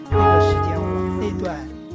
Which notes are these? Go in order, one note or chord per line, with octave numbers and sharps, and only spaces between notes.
F#2 G#4
F#3